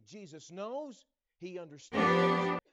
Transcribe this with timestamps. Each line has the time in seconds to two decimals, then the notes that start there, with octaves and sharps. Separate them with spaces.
1.91 F3 B3 D4 G4